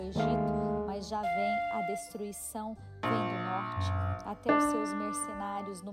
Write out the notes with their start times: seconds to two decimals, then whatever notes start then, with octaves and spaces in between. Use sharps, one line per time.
0.16 D#2 G#3 A3 F5
1.23 F5
3.03 A#1
3.76 F#2
4.49 D4